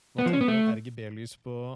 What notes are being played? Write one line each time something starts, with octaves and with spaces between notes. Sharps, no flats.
B3
F3
C#4
B3
A3